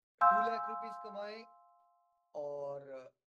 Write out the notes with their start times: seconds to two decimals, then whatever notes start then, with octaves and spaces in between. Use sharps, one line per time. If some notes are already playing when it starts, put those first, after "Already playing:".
0.21 F5 G#5 C6 E6 G6